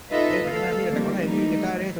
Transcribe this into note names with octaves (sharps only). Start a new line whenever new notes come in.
D#4 F4 A4 B4 D#5 E5
D2 A4 F5
D3 D#3 F3 G3 A#3 C4
E3 G3 A3 A#3 D#4
E3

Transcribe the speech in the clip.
Eh, ¿para qué más? Mira, ¿te acuerdas de mí? ¿Qué tal esto?